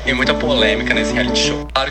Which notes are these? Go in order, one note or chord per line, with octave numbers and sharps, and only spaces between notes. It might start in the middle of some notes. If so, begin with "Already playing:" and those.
B2
A3 D4 A4
B2
A3 D4 A4
B2
A3 D4 A4
B2
A3 D4 A4
D3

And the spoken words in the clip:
e muita polêmica nesse reality show. Claro